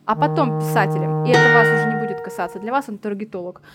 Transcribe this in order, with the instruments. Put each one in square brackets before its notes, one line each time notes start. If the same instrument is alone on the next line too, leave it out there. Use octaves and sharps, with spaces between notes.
[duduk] D#3
[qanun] A#4 F#5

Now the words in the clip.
а потом писателем. И это вас уже не будет касаться. Для вас он таргетолог.